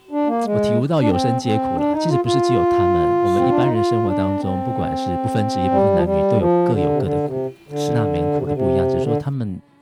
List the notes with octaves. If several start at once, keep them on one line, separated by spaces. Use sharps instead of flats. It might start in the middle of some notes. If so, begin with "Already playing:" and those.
D4
A#3
G#3
D4
C4
C4
D4
D#4
F4
F4
C4
D4
D#4
F4
D4
C4
G3
F3
G3
F3
D3
C3
D3
C3
D3
C3
D3
C3
D3